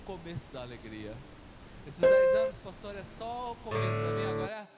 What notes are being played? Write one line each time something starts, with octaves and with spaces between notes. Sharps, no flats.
C5
A2 D3